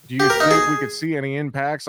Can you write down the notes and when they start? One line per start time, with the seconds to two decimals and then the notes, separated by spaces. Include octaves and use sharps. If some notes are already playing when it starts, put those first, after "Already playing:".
0.20 G4
0.30 A#4
0.40 D#4
0.51 G#4